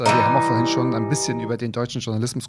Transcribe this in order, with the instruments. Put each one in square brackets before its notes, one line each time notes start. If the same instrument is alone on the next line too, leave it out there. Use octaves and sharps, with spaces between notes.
[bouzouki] E3 G3 D#4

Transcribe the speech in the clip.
äh, wir haben auch vorhin schon ein bisschen über den deutschen Journalismus